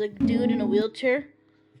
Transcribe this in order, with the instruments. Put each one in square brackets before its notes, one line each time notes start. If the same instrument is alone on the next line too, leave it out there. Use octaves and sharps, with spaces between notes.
[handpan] A3 B3 C#4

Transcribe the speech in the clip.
a dude in a wheelchair